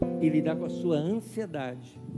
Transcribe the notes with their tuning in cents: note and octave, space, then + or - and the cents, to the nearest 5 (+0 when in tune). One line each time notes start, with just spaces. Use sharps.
F3 +0 B3 +0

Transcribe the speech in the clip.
e lidar com a sua ansiedade.